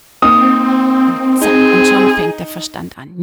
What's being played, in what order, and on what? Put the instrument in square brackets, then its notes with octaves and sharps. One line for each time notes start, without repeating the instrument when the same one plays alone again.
[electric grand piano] A#3 D#4 [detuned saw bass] C4 [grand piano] D#6
[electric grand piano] D#4 [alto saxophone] G#4